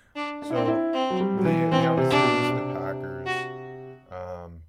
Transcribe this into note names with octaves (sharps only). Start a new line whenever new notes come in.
D4
D4
E4
C4 D4
E4
C4
F#3
G3
F#3
E3
E3 C4
C3
C3 D4
B2
C3
F#4